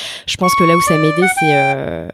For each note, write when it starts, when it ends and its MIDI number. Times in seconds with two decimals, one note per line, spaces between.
0.43 0.86 85
0.87 1.20 74
1.22 1.31 78
1.37 1.72 79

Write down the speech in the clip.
Je pense que là où ça m'a aidé, c'est,